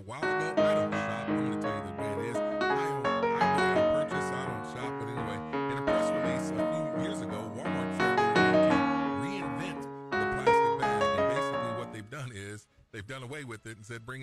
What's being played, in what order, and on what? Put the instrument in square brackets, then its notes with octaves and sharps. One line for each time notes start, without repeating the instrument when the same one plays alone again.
[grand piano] G#1 F#4
G#2 D#3 D#4
G#1
G#2 D#3
C#2 C#5
C#3 G#3
A#3
C#2 D#4
D#4
F#4
C#3 G#4
F#1 C#5
A#4
F#2 C#3 G#4
F#4
F#1 D#4
F#2 C#3 F#4
D#2
C#3
D#2
C#3
F#1 D#4
F#2 D#3
F#1 D#4
F#2 D#3
F#1
F#2 D#3
F#1 F#4
G#4
F#2 D#3 F#4
D#4
D#2 C#4
C#3
D#2
C#3
C#2 F#4
C#3 A#4
C#2 G#4
C#5
C#3 D#5
C#5
A#1 C#5